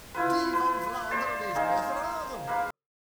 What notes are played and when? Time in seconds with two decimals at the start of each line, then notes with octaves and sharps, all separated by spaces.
0.14 E4 F4 B4
0.53 B4
1.11 C5 D5 A5
1.55 A#3 D#4 G#4
2.47 A#3 B4 F5